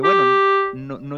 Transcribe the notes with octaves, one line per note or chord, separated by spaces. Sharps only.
G4